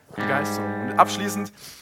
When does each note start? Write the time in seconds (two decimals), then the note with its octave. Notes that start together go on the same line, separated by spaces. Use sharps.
0.18 G#2 G3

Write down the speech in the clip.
Begeisterung. Und abschließend